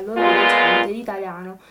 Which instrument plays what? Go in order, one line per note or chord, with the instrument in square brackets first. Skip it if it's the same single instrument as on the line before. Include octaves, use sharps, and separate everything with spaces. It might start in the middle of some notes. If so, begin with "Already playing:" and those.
[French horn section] A#2 G#3 B3 F4